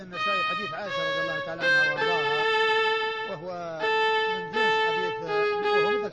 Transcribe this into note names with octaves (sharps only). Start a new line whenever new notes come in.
D#5
C#5
C5
A4
A4
A4
G#4
G#4